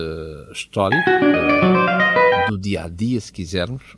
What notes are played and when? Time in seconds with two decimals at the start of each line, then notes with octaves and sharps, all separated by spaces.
0.92 G#5
1.07 F#4
1.22 D4
1.34 D#5
1.49 D5
1.62 F#3
1.75 C5
1.88 F5
2.00 D#5
2.16 B4
2.32 G5